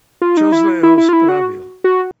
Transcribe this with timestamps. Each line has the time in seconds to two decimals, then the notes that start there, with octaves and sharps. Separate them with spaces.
0.22 F4
0.37 D#4
0.52 E4
0.83 E4
0.98 E4
1.09 F4
1.13 E4
1.29 F#4
1.84 F#4